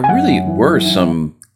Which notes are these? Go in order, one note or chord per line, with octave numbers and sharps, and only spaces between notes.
G#5
F#2 F#5
F#2
E3
E3
E3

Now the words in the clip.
really were some